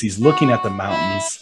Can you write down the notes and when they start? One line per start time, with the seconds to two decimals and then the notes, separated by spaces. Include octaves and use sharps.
0.22 F#4
0.89 E4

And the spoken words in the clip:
he's looking at the mountains